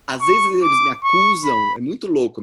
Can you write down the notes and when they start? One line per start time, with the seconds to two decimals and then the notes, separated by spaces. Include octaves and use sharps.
0.21 C#6
0.63 D6
1.04 C#6
1.44 B5